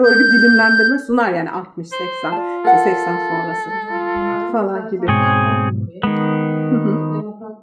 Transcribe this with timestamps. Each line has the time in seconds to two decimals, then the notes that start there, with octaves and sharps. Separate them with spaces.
0.03 G6
1.92 C5
2.32 F4 D5 A5
2.65 A4 A#4 F#5
3.91 F4
5.08 G#2 B2 C4 G#4 C#5
6.03 D#3 G#3 B3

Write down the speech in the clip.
böyle bir dilimlendirme sunar yani 60 80 işte 80 sonrası Hocam, falan gibi. Erken Cumhuriyet, Hı hı. e, Demokrat